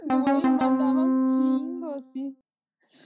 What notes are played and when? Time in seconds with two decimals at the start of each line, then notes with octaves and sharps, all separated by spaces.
0.10 C4
0.27 C#4
0.44 C4
0.61 C4